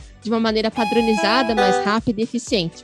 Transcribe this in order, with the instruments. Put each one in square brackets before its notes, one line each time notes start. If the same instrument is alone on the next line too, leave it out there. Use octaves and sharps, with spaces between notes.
[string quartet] G#5
[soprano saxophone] E4
[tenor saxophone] B3 [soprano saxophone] G4